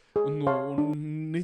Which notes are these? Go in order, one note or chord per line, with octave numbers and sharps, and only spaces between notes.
G#4
C#5 F5 A5 C6
D4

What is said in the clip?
Но не,